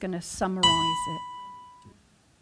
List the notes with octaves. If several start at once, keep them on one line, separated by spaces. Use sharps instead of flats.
B5